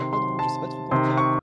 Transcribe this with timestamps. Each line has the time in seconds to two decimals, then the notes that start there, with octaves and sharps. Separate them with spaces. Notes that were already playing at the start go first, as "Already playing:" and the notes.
Already playing: C3 D#3 C6
0.13 C6
0.39 A5
0.91 C3 D#3 C6
1.18 C#6